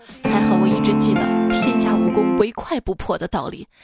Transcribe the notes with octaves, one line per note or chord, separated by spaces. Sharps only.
D3 A3 C4
D3 A3 C4
F3 A3 C4 F5
F5
F3 A3 C4 E5
F3 C4